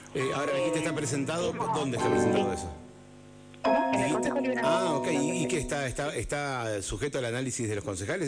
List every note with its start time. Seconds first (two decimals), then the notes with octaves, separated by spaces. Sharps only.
0.20 D3 C#5 D#5
0.58 D#4 E5
0.97 A#2 F3
1.41 F2 C3
1.98 B2 D3 G3 F4 A4 G5
3.64 C4 E5 F5 A#5 G#6 D#7
4.10 B2
4.62 E5 A#5 C6 D#7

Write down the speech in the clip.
Eh, ahora, dijiste, está presentado, ¿dónde está presentado eso? ¿Cómo? En el Consejo Liberante. Ah, ok. ¿Y, qué está, está está sujeto al análisis de los concejales?